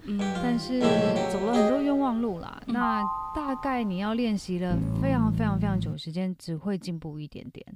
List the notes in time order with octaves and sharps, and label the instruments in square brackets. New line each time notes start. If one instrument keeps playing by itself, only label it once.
[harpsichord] G2 G4
F4
A#1 G#2 C#3 A3 E4 G4
F#3 G4
G4 G#4 D#5
[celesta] G5 A5 C6 D#6
[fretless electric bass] A1 G3 A#3 C#4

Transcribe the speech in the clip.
嗯，但是走了很多冤枉路啦。嗯、那。大概你要练习了非常非常非常久时间，只会进步一点点。